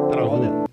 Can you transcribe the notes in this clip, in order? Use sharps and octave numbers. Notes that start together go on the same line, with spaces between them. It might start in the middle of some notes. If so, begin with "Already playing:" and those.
Already playing: D3 F3 C4
E3 A3 D4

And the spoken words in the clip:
Travou. Qual delas?